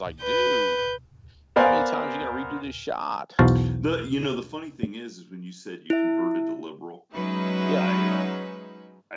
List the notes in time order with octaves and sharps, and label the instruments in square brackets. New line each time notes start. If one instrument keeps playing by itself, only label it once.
[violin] B4 G6
[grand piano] B3 A#4 C5 D5 F5 G#5
[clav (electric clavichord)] B1 E2 F#4 C5 F5 A5
[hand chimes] E4 E5
[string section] F#3 G#3 C#4 D#4 B4 E5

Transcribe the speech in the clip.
like, dude, how many times are you going to redo this shot? The you know the funny thing is is when you said you converted to liberal, Yeah, I uh, I